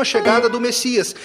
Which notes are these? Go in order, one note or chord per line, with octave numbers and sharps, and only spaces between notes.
G#4
A#3
B4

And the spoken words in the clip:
à chegada do Messias.